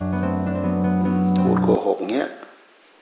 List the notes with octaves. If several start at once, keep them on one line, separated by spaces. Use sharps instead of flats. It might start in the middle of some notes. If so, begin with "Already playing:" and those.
Already playing: F#2 D4
B3
A3 C4
D4
C4
F#3 B3
B3
F#3 B3
C4
B2 B3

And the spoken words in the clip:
พูดโกหกเงี้ย